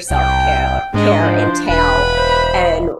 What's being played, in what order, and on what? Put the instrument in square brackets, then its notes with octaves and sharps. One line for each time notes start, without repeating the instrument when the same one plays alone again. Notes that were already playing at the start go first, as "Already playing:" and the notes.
[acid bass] C2 [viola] G5
[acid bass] G#2 [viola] G#3 D#5 [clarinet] D4
[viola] F3 [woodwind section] C5
[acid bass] E1 [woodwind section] B4 [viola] B5
[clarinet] C5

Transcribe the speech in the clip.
self-care care entail and